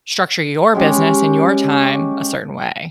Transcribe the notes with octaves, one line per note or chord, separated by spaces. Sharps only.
G#3 C#4 G4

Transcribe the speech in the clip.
structure your business and your time a certain way.